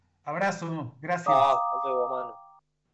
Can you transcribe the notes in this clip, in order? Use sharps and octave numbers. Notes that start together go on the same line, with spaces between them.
F5 G5 A#5 D6 D#6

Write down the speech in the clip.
Abrazo, gracias. hasta luego, Manu.